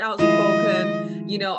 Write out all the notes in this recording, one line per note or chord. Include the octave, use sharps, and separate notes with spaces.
D#3 F3 G#3 A3 E4 F4 D#5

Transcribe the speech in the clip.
outspoken. You know,